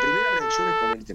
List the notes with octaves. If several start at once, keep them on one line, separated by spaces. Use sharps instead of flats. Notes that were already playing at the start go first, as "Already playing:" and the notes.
Already playing: B4
A4